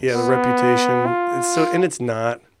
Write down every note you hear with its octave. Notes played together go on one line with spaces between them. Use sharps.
B3
F4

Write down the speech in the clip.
yeah the reputation it's so and it's not